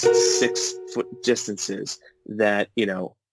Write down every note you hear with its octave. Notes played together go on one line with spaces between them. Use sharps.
F#4 A#4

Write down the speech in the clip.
six foot distances that, you know,